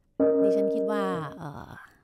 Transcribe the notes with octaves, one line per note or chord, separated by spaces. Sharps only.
C#4 A#4 D#5